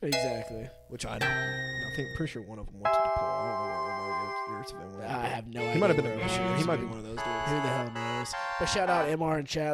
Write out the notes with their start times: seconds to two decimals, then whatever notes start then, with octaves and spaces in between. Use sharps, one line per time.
0.12 B4 D#5 E5 G#5 C7 E7
1.21 C3 A#4 E5 G5 A5 A#6
2.85 G4 E5 G#5 C6 E6
5.59 A4
6.20 F#3
7.17 E4 G#4 A4 C#5 F#6
7.95 G#4 C#5 A#5 B5 E6 F#6
8.33 C#5 F5 G5 A5 A#5 C6
8.87 C4 G4 B4 F#5 G5 A5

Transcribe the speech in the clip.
exactly. Which I, I think pretty sure one of them went to DePaul. I don't know where Omer Yurtseven went. I have no idea. He might have been in Michigan. He might be one of those dudes. Who the hell knows? But shout out MR and Chad.